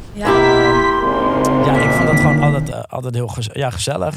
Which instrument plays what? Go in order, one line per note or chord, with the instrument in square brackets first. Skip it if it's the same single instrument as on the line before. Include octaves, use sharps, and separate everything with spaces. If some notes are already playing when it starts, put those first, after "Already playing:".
[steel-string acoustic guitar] A#3 E4 G4 [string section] A#5 B6 [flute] C6
[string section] G#1 C#3
[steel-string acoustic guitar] A#2 [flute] B6
[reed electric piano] D3 D#3 A#3